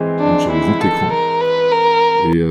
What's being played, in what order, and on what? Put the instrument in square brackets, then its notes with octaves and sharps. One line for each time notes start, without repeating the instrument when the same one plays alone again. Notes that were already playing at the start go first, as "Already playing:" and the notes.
Already playing: [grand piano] E3 G#3 C4
[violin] D4
E4
A4
A#4
B4
A#4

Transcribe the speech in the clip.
donc sur grand écran. Et